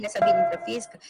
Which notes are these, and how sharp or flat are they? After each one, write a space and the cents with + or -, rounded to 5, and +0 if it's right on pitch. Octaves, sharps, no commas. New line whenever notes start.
F5 -45